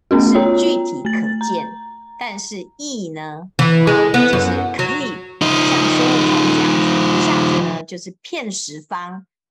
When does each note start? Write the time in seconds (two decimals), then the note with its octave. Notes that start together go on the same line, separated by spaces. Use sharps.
0.11 A3 B3 C#4 F#4
0.35 F4 C#5 G5 A#5
1.05 A3 A6
1.41 A#5
3.59 E3
3.87 G#3
4.14 B3
4.33 F#2
4.79 F#3
5.42 F3 D#4